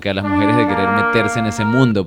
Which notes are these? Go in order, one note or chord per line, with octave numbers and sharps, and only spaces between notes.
D4
A#3
A#4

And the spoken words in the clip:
que a las mujeres de querer meterse en ese mundo,